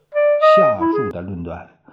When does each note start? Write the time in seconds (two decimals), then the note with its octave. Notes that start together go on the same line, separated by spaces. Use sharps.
0.15 D5
0.42 D#5
0.80 E4
0.93 G#4